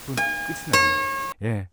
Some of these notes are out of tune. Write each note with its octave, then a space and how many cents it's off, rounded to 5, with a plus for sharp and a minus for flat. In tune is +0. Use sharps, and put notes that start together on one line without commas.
G#5 -35
C#5 -35